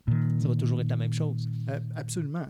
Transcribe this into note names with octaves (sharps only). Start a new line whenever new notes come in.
A#2 D#3